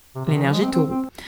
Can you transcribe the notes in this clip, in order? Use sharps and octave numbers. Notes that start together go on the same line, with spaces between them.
C3
C3
D#3
F3
G#3
C4
C4
C4